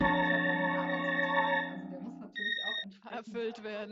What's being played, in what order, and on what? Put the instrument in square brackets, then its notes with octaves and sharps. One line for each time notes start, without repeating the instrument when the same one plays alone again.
[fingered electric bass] F3 C4 D4 [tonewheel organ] C#5 A5 A#5
[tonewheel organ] A#6